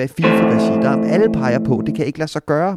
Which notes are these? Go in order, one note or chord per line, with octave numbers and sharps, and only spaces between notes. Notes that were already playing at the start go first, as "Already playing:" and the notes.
F2 E3 A3 C5